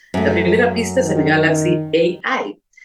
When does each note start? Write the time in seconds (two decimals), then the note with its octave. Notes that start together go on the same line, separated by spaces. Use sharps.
0.14 F#2 A3
1.04 D#3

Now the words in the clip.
La primera pista es el Galaxy AI,